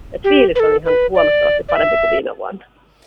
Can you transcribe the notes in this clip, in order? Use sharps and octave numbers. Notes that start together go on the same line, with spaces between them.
G4
B4
A4
B4
D5
D5
E5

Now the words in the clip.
Et fiilis on ihan huomattavasti parempi kuin viime vuonna.